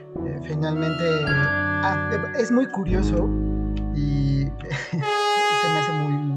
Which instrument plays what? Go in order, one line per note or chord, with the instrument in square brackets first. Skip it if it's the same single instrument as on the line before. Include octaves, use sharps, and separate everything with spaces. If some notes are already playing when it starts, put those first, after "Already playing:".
[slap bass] E2 E3
[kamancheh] E5 F6
[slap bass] F#2 D3 C4 [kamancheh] D4 [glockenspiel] G#6
[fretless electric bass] G#1 G#2
[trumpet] G#4